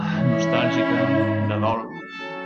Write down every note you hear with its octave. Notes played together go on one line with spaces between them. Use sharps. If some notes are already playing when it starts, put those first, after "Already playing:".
Already playing: G#2 E3
C#4 E4
G#2 D#3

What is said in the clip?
nostàlgica, de dol,